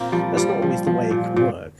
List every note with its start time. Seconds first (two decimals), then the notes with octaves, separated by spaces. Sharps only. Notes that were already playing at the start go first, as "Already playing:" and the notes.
Already playing: A#2 A#3 C4
0.12 F3 G3
0.37 F3 G3
0.62 F3
0.87 F3
1.11 A#2
1.36 A#2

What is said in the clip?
that's not always the way it can work.